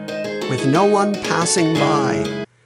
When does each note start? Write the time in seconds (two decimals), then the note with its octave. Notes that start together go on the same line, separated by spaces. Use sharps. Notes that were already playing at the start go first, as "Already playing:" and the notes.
Already playing: G#2 D#3 G#3 D#4
0.08 C5 D#5
0.24 G#4 C5
0.41 F#4 A4
0.58 E4 G#4
0.75 D#4 F#4
1.14 F#4
1.24 E4 G#4
1.41 F#4 A4
1.58 F#4 A4
1.75 F#2 C#3 G#3 D#4 E4 G#4
2.25 E4 G#4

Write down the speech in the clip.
with no one passing by.